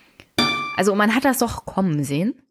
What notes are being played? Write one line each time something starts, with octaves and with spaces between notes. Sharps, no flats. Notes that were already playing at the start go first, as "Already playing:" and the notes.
D6